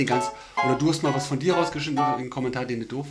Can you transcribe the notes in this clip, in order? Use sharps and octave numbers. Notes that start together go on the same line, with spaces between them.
A4 C#5 E5
C#5 F5 G#5 C6
C#5 F#5 B5
C#5 F5 A5
F#4 A4 D5